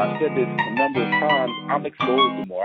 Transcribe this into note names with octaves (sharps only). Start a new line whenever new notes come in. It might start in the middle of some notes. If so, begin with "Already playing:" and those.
Already playing: D3 F3 G#3 B3
A#5
A#5
A5
D#3 G3 B3
B5
B5
C6
E3 G#3 C4 D6
C#6